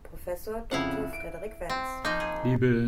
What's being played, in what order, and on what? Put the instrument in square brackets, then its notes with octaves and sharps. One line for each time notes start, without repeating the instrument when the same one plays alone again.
[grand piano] F2 C#3 [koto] E4 F5 F#5
[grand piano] D7
[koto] C4
[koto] F3 A#3 D#4 [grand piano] G6
[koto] G#4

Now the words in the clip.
Prof. Dr. Frederik Wenz. Liebe